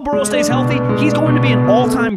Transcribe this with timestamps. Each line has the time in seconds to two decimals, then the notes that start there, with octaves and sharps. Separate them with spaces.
0.13 G#3
0.31 D4
0.50 B2
0.70 B2
0.89 G#3
1.08 D4
1.26 B2
1.46 B2
1.65 B2
1.83 A3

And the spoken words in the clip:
Burrow stays healthy, he's going to be an all-time